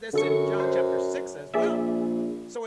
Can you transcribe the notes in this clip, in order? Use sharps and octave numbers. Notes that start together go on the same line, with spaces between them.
F#2 D3 A4 C#6
C5
A#1 G#4 D5 E5